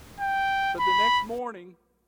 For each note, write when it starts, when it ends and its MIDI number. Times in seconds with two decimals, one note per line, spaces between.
0.20 0.72 79
0.79 1.22 83